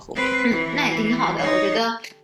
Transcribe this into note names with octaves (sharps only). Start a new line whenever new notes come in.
C4 B4
E3
D#4 C#5